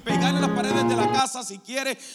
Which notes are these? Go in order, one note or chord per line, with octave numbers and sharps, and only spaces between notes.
F3 C#4
G#3
A#2 F4
A#2 G#4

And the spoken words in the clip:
pegarle las paredes de la casa si quiere.